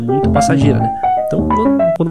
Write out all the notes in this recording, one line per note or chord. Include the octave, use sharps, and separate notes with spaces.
G4
F1
F5
C#3
A1
G5
F#5
D#5
D#2
B5
C#4
E5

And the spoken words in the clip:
muito passageira, né? Então, quando